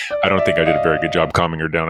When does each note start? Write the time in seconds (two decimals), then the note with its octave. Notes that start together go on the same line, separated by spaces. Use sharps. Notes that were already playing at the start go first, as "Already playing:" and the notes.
0.11 D5
0.38 D5 E5
0.66 D#5 F5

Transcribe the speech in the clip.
I don't think I did a very good job calming her down.